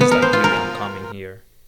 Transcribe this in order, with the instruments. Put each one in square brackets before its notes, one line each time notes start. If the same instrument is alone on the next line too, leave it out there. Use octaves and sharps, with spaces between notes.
[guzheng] B3
A#4
C5
F4
A#4